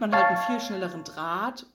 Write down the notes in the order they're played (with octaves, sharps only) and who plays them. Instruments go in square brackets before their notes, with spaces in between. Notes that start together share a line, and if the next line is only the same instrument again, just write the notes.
[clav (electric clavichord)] C#5 F5 A5